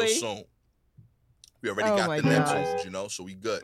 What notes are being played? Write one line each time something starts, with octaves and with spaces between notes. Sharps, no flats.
D#3 C4 C#4 G#4 B4
G#4 B4 G5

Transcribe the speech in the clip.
real soon. We already Oh got the gosh. Neptunes, you know, so we good.